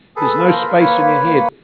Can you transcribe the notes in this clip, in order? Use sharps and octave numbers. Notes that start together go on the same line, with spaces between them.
G#4 A4 B4
A#3
A#4 C5
A#3
A#3 B4 C#5
A#3
A#3